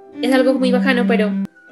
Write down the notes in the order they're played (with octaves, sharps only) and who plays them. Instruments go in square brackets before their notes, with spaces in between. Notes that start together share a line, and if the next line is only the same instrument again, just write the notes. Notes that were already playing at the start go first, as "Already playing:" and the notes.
[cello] D4
G3
G3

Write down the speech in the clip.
es algo muy bajano, pero